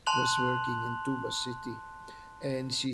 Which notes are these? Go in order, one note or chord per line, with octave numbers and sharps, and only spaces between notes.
G#5 A5 C6 F#6 F7 F#7